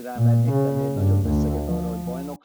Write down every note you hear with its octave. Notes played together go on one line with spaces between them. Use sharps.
A#2
C#3
G2
D2
F3